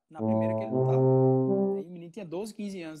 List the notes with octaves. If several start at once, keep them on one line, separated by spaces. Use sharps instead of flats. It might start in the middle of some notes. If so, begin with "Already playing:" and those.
A2
C3
G3